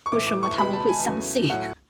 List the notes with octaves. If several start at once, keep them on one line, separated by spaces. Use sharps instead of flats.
C#6
A2 E3 A3 D6
D6
C#6
C#2 B2 G#3 B5
A5
G#5
E2 C#3 F#3 A3
A2 F#3 A3 F#5